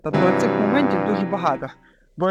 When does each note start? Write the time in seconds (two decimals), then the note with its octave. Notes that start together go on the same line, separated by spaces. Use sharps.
0.13 G2 C3 E3 F#3